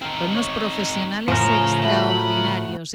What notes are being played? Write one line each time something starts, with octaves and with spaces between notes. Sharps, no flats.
C4 D#4 A#4
C#5
A2 C#3 F3 A#4
C#3 A3 F#4 B5